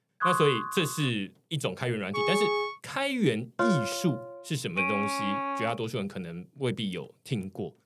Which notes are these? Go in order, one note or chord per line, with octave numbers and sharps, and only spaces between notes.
C6 C#6 D#6 F#6 G#6
G#4 C#6
F4 C#5
C#4 D7 D#7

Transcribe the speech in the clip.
那所以这是一种开源软体，但是开源艺术。是什么东西？绝大多数人可能未必有听过。